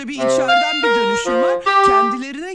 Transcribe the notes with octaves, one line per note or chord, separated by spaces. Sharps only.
C3
F5
A#4
F3
G4